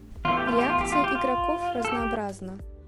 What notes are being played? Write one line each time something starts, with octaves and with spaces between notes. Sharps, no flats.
E2 E3 A3 F4
G4
F4
G4
F4
G4
F4
G4
F4
A4
G4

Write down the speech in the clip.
Реакция игроков разнообразна.